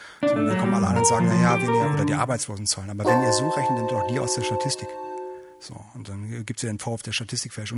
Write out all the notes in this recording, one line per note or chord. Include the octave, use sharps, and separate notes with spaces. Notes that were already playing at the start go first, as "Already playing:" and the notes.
D4
A3
F#3
G3
F#2
A#4
F3
F3
G4
A#4
D3
D#4 F#4 C5 A5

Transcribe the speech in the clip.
So, und dann kommen alle anderen und sagen, naja, wenn ihr, oder die Arbeitslosenzahlen, aber wenn ihr so rechnet, dann doch die aus der Statistik. So, und dann gibt es ja den Vorwurf der Statistikfälschung.